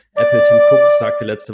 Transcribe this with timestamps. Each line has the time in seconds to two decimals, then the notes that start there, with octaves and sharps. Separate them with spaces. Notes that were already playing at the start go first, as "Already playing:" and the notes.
0.17 D5